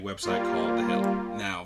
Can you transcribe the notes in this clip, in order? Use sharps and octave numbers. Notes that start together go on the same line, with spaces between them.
G3 A#3 F4